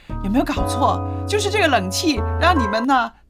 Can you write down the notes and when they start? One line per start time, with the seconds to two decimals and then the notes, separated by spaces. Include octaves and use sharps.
0.10 D#1 D#4
0.56 F#2 C#3 B3 D#4 D#5
2.16 E2 A3
2.56 C5 B5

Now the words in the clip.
有没有搞错？就是这个冷气让你们呢